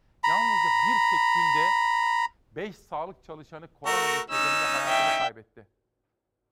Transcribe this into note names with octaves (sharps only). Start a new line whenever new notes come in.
A#5 B5
A3 F#4 A#4
C#4 D#4 E6
E5 G5